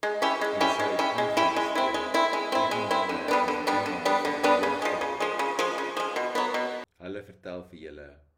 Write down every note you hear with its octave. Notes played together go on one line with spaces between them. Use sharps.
G#3
C#4 E4 G4
G#3
C#4 E4 G4
G#3
C#4 E4 G4
G#3
C#4 E4 G4
G#3
C4 E4
G#3
C4 E4
G#3
C4 E4
G#3
C4 E4
D3
G3 B3 D4
D3
G3 B3 D4
D3
G3 B3 D4
D3
G3 B3 D4
C#3
F3 G#3
C#3
F3 G#3
C#3
F3 G#3
C#3
F3 G#3
B2
F#3 B3
B2